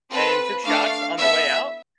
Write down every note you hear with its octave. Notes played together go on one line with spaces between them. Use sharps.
C4 F4 A4 B4
A3 D4 A4 F5
B3 E4 A4 E5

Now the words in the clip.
and took shots on their way out.